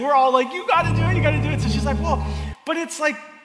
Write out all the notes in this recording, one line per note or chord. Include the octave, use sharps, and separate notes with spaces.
A1 A2 D3 D#3 F#3
D2 G#3